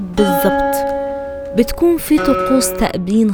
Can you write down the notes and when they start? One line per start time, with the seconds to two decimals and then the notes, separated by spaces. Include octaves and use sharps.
0.17 C#4
2.18 F#3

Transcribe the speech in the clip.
بالضبط بتكون في طقوس تأبين